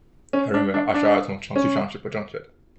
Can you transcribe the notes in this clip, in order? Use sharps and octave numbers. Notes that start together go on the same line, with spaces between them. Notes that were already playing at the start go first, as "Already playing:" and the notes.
C#4
D4
D4
D4
C#4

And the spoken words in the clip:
他认为二十二从程序上是不正确的。